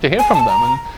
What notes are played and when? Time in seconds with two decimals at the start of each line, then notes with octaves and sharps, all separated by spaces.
0.19 G#5
0.34 A5
0.49 A#5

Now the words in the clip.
to hear from them. And